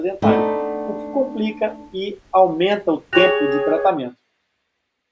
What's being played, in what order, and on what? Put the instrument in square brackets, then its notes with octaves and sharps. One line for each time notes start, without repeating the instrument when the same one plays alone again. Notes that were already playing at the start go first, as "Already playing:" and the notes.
[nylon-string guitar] A3 B3 C4 D4 D#4
[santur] G4 C#5 C#6 [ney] G#4 [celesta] F#6 A#6 F7